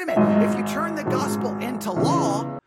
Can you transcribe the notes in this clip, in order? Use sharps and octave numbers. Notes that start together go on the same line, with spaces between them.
E5
G#1 G#2 F#3 D#5
G#1 G#2 F#3
E2 C#3 E3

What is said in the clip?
a minute. If you turn the gospel into law,